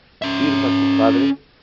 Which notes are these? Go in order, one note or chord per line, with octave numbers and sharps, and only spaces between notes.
C#4 E5